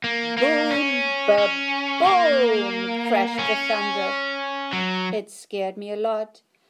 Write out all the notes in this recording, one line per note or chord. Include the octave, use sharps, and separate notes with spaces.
A#3
A#3
C#4
C#4
A#3
C#4
F#3